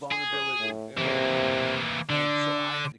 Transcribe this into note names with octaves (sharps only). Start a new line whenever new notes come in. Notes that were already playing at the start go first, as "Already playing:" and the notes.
G#4
A2
C3 E3 A#3
D3 D4